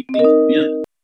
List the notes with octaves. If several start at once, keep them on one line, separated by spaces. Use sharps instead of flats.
C4
D#5
A#4
D#4